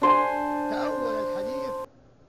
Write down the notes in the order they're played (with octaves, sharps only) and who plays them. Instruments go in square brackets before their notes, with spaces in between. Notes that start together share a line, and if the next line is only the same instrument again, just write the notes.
[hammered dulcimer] D4 C5 G#5